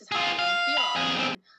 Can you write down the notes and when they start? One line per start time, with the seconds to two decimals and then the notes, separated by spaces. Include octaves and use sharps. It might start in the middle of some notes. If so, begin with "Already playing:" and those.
0.12 F4 G#4
0.39 F5
0.78 B5
0.95 F2 G#4
1.16 B1 C4